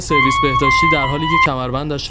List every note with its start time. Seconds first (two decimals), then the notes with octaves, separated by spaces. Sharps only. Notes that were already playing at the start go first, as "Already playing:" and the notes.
0.10 C6
0.21 C#6
0.62 C6
1.02 B5
1.30 C6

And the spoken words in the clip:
سرویس بهداشتی در حالی که کمربندش